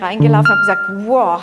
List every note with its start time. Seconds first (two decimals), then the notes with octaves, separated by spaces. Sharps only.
0.20 D3
0.45 F6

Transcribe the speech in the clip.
reingelaufen und habe gesagt, wow,